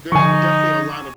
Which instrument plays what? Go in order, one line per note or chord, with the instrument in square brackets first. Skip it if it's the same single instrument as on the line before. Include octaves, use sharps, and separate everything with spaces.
[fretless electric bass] D3 F3 [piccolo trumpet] D#4 [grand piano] G#5 C#6